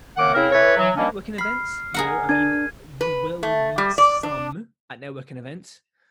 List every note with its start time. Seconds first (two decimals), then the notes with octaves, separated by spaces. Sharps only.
0.17 F#2 D#3 A#3 F#5 D6
0.34 C#3 C4 E4 A#4
0.52 E3 A4 B4 C#5
0.78 E3 F#3
0.96 D#3 G3 A#3 C#4 D4
1.38 B5 F6 C7
1.94 G#4 A#4 F#5
2.29 D4 D5 G#6 D#7
3.01 B4
3.43 A3
3.78 G3
3.98 D5
4.23 D4